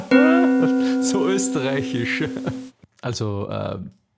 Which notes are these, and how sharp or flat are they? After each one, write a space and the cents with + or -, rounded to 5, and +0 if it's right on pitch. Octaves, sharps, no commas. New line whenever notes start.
C4 +0 B4 +0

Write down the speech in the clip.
so österreichisch. Also äh,